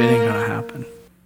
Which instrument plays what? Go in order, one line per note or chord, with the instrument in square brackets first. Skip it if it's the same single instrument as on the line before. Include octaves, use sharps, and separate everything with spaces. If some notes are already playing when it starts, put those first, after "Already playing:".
Already playing: [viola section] A#3 A#4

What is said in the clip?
It ain't going to happen.